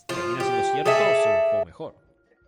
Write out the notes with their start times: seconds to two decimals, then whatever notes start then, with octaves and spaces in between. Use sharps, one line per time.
0.09 F3 F4
0.40 G4
0.86 G#4 A4 D5 E5